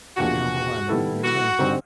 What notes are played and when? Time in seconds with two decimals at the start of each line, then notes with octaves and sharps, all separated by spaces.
0.17 E2 C3 F3 A#3 D4 F#4
0.89 D#3 G3 B3 E4 A4
1.23 F#4
1.59 D3 G3 C4 D#4